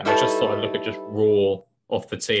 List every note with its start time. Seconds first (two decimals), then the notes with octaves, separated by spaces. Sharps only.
0.05 G3 D#4 E4 A4 B4 C#5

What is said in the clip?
And I just thought I'd look at just raw off the tee.